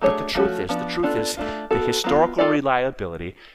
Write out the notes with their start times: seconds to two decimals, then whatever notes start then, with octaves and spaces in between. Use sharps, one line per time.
0.01 F#3 A3 D4 G#4 C#5
0.35 F3 A3 C#4 F#4
0.69 F3 B3 D4
1.03 B3 D4 F4 A4
1.37 A3 D4 F4
1.71 B3 F#4 A4
2.04 F#3 B3 F4
2.38 F4 A4 D5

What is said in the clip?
But the truth is, the truth is, the historical reliability